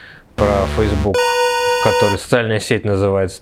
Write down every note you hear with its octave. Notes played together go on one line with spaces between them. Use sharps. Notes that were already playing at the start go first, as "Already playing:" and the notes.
D2
B4 A#5